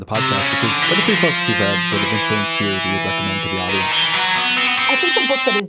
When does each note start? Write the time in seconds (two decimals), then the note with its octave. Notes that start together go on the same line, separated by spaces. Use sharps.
0.16 C3
0.38 C#3
0.60 D3
0.82 E3
1.04 F3
1.93 E3
3.69 D#3
3.92 E3
4.14 F#3
4.36 B3
4.58 C4
4.67 B3
4.77 C4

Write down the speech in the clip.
the podcast, which is what are three books you've read that have influenced you that you would recommend to the audience? I think the book that has